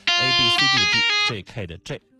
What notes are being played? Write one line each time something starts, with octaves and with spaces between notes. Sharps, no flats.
F4
G4
G#4
A#4
G#4